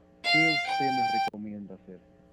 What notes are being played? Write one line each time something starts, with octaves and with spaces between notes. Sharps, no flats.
F5
G5